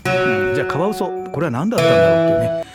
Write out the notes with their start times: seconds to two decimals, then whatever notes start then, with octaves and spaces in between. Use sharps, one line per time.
0.05 F#3
1.78 E3